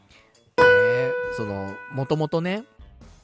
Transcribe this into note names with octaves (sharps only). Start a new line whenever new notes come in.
B4 F#6